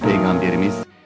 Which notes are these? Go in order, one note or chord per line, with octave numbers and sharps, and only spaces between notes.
A#2 F#3 A3 D#4 A#4